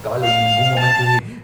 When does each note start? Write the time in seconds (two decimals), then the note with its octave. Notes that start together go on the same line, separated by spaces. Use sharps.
0.23 F5
0.79 A5